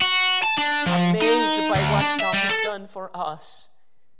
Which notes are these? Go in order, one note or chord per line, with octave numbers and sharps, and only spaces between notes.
F#4
A5
D4
F3
D#4
D2
D4
E5
G3
A4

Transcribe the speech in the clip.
amazed by what Thou hast done for us,